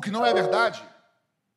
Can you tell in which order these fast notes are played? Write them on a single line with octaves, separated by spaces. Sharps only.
F5 D5 A#4 C#5 F#4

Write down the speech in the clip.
que não é verdade.